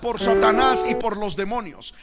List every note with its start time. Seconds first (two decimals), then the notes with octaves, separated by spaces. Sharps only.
0.20 G3 G4
0.37 E4
0.53 F#4 A4
0.85 B3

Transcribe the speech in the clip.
por Satanás y por los demonios.